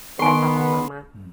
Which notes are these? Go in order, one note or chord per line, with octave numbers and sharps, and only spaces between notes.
D#3 B3 G4 G#5 C6